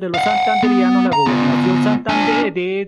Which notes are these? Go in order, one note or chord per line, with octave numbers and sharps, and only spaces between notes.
F5 F#5
B3
A#5
B3 F4
D4 G#5